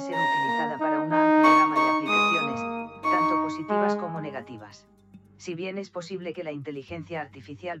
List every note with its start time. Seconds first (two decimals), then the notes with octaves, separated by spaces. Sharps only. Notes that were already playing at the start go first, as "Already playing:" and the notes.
Already playing: C#4
0.15 A#5
0.47 A#3
0.80 D#4
1.11 D#4
1.44 C#6
1.76 D#4 C#6
2.08 G#3 D#6
2.40 A#3
3.05 D#4 C#6
3.70 G#3